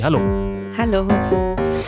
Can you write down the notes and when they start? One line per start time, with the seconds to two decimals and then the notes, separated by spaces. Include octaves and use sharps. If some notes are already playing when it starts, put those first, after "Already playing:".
0.16 G2
1.10 G#1
1.31 F#3
1.58 D#2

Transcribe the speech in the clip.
Hallo. Hallo.